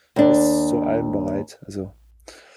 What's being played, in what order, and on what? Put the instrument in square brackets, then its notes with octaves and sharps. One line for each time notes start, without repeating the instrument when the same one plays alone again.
[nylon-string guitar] D#2 D4